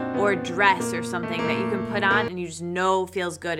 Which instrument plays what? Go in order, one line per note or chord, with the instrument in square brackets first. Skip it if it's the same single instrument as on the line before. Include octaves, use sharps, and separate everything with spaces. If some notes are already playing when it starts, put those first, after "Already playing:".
Already playing: [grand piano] A#2 C4 D4 D#4 F#4
A#2 B3
A#2 A#3
A3
A#3
A#2 A3
A#2 A#3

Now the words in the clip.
or dress or something that you can put on and you just know feels good